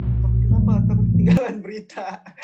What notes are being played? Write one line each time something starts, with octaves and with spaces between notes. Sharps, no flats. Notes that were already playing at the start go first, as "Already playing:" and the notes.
Already playing: B1 A#2 F#3
A#1 G#2 F3 A#3
F3 A#3